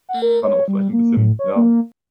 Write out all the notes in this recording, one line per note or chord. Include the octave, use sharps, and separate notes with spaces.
F#5
A#4
C#5
G3
A#3
A2
C#5
A#3